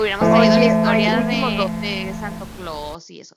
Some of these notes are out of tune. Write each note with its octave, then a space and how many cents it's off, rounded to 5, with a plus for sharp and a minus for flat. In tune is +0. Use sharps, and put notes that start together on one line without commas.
F3 -40 A3 +0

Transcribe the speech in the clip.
Hubiéramos traído Oye, la historia de, Santo Claus y eso.